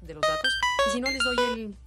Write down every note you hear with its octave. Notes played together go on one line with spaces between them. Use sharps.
D#5
G6
B5
C#5
C7
F6
B4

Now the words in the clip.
de los datos. Y si no, les doy el,